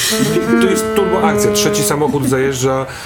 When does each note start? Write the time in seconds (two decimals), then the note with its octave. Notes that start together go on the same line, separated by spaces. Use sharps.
0.11 A3
0.25 G#3
0.29 A3
0.47 A#3
0.66 A3
1.23 G#3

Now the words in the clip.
to jest turbo akcja. Trzeci samochód zajeżdża.